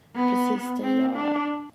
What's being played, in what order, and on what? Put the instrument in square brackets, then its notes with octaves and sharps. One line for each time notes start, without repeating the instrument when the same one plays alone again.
[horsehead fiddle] B3
C4
D4